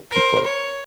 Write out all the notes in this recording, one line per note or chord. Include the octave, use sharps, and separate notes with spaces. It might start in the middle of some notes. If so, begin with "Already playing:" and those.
A#4 C5
C#5